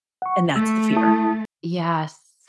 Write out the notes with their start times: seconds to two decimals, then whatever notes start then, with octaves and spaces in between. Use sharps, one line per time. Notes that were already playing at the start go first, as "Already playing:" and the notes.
0.22 F#5 C#6
0.56 A3 E6
0.96 E4 A5 D#6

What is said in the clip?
And that's the fear. Yes.